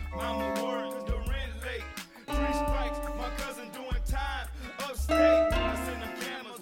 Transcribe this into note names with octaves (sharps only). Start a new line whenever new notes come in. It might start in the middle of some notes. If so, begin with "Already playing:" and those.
G#3 C#4 C5 E5 A#5 C#6
C#4 D4
D#4 E5
A#3 C4 F4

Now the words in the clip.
Mama worried. state. Three strikes, my cousin doing time upstate. I send them cameras